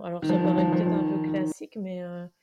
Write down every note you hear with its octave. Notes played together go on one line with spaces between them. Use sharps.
D#3
F3
D#3
F3
D#3
F3
D#3
F3
D#3
F3
D#3
D#3